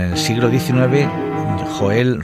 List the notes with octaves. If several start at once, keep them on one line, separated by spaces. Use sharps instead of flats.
D#3
F3
F3
D#3
E3
C#3
D#3
E3
C3